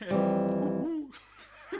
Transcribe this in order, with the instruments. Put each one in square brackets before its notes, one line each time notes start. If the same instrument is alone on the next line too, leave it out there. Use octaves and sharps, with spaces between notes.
[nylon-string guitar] F2 E3 G3